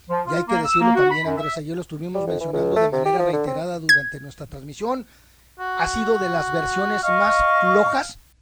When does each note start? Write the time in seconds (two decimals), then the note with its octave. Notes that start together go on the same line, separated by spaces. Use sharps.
0.10 F3
0.26 F4
0.48 A#3
0.65 E6
0.80 A#3
0.95 F#4
1.10 B5
1.26 F#2
1.38 E5
2.15 G3
2.27 F2
2.40 E3
2.53 C#2
2.76 A3
2.93 C3
3.06 G4
3.19 F3
3.33 D3
3.47 C4
3.89 G#6
5.60 F#4
7.03 D#5 F5 C#6